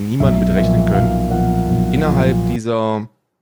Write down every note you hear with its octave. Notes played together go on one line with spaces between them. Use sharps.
B1 E5
A#2 F3 E5
B1 F5
A#2 F3 F#5
B1
A#2 F3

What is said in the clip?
niemand mit rechnen können, innerhalb dieser